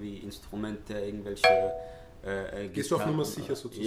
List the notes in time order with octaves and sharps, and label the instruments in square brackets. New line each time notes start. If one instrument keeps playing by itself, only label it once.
[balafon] B4 E5 F#5